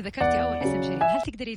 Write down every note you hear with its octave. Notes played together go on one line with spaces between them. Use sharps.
E2 D5 F#5
C#3 F#3
E5 G#5